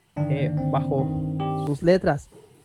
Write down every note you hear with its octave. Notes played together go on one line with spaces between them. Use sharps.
G2 D3 D#3 D4
A#3
C4
G2 D#3
G3 G4